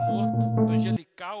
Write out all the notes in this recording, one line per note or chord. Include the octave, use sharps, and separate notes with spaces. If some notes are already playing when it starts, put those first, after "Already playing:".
Already playing: A#2 F5
A3
A#2
A3